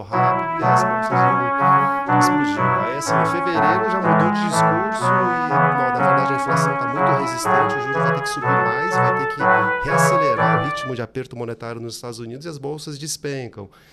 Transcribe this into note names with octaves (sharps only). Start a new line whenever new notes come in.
B2 F#3 E4
B2 F#3 A3
B2 F#3 C#4
C#3 F#3
B2 F#3 D4
B2 F#3 E4
A2 E3 C#4
A2 F#3 A3
A2 E3 G#3
A2 E3 A3
B2 F#3 B3
C#3 E3 B3
C#3 F#3 C#4
C#3 E3 C#4
C#3 F#3 E4
A2 F#3 G#4
C#3 E3
B2 F#3 A4
B2 F#3
A2 F#3 B4
C#3 E3 C#5
A2 E3 D5